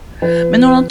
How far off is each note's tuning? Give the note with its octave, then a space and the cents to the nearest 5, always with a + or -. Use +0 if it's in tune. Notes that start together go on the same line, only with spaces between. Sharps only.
F3 -40 B4 +35